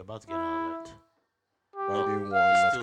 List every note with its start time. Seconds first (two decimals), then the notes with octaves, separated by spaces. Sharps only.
0.30 E4
1.76 G4
2.33 F5